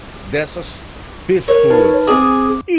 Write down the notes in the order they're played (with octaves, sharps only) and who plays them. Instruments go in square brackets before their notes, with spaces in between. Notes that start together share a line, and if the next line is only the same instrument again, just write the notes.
[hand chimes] A#4 [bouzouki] C#5
[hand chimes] D#4 B4 A5
[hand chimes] C4 D6 [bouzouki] G#4